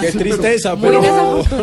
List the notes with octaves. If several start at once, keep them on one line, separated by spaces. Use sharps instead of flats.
G4